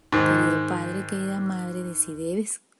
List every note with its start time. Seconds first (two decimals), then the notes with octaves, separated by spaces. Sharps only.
0.12 G#2 D#3